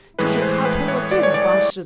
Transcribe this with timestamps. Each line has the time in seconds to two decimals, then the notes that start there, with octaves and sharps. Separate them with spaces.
0.19 A2 E3 G#3 B4
0.42 C5
0.65 B4
0.88 C#5
1.11 D5
1.23 C#5
1.34 D5